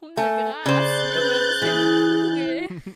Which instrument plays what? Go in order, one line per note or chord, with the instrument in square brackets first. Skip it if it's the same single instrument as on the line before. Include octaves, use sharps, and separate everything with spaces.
[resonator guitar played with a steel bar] A3 [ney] G#5
[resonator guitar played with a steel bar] C#3 C5 [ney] D5 [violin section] F#6 G6 A6
[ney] B4
[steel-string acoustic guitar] E3 [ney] G#4